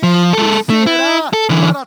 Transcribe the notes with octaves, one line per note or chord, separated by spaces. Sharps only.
F3
G#3 A4
A3
E4
A4
D3 E3